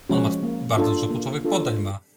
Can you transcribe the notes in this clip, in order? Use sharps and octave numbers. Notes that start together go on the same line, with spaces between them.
F3 G#3 C#4 F#4
A#3
D4 F4 A4
A#3
D4 F4 A4